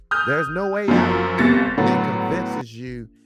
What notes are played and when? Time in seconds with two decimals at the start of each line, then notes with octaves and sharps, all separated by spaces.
0.11 D#6 F6 G6
0.88 F#2 F3
1.37 G1 C3 A6 A#6 C#7
1.77 A2 D3 F#3 B3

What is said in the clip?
there's no way out and convinces you